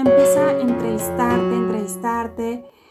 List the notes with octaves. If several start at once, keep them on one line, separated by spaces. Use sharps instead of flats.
F#3 C#5
C#3
F2
F2
F#3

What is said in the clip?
empieza a entrevistarte, entrevistarte